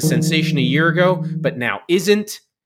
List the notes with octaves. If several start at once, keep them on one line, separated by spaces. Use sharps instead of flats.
D#3 F3